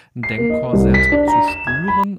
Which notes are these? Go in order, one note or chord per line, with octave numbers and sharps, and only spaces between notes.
C7
A#3
D#5
C2
B6
D4
A#5
E7
G#6
B5